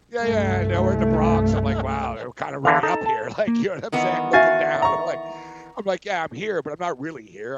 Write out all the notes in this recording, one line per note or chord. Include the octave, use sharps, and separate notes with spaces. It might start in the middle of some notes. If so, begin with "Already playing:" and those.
C2 G2 A3
E2 D3 E3 F5
D#4 A4
A5
A#3
D#3 E3 B3
F#4 E5 F5 G#5 A6
A#5 C#6